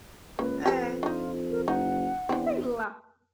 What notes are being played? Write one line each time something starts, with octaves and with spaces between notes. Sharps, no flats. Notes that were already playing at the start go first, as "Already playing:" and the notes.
C#2 A#3 B4
F2 G4 A4 B4
D4 D#4 F4
A#4
F#1 D#4 F#5
E2 C4 D4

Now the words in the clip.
É. Sei lá.